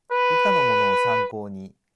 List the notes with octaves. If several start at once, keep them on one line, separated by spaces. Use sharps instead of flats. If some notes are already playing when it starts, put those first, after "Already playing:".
B4